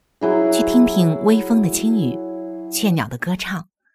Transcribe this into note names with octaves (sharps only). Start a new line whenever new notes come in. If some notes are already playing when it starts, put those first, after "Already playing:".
F#3 E4 G#4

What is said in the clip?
去听听微风的轻语，雀鸟的歌唱。”